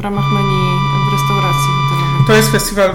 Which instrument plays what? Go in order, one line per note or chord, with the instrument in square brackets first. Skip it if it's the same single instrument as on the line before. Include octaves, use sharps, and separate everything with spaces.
[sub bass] C#3 [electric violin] B5 D6